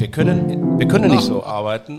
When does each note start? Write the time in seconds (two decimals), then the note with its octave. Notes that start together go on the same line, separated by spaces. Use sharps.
0.20 D3 F3
0.62 C3 E3
0.75 C3 E3
0.90 A2 C3
1.03 G3 B3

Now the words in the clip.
Wir können, wir können nicht so arbeiten.